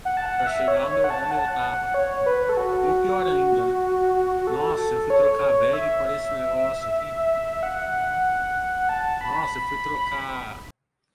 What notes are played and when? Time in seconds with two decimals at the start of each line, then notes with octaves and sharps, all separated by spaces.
0.05 F#5
0.17 A5
0.26 F#5
0.39 F#5
0.47 E5
0.68 C#5
0.89 C#5
1.04 F#5
1.10 A5
1.31 F#5
1.39 A5
1.48 F#5
1.94 C#5
2.26 B4
2.49 A4
2.57 F#4
4.47 A4
5.10 C#5
5.73 E5
7.63 F#5
8.89 A5
9.21 B5